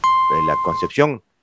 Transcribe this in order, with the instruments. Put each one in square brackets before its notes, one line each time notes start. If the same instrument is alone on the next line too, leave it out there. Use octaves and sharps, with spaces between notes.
[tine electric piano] C6